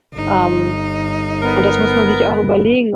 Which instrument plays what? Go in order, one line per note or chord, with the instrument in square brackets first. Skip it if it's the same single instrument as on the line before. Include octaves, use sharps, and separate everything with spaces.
[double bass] G1 [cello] D#4
[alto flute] B3 [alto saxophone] A#4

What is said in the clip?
Ähm, und das muss man sich auch überlegen,